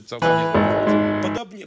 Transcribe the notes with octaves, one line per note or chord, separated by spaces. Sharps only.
E3 B4
G#1
G#2